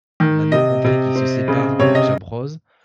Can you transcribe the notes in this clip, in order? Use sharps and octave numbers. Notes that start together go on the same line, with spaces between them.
D#3
C3 D#5
C3
C4
C#3
C3 C#5
D#5